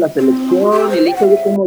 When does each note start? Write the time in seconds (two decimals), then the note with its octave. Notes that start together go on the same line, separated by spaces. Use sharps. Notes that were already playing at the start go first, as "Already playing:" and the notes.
0.19 C4
0.62 F#4
0.71 G4
0.90 C5
1.07 G5
1.16 F#5
1.24 E5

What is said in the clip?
la selección y le dije, yo como